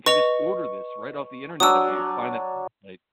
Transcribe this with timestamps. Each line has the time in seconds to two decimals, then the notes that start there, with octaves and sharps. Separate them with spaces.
0.06 B4 D#5 C#6 F7
1.60 F#3 D4 G#5 D#6 E6